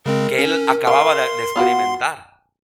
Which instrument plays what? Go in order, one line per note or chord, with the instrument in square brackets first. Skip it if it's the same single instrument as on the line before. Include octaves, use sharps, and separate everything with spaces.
[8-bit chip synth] C#3 G#3 C4 [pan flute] A#4
[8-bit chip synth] C#4
[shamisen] F5 [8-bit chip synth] C6 C7
[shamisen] B3 F4 F#4